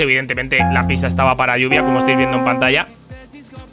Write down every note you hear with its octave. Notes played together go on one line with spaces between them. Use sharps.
F2 F5 G#5
C4 F#4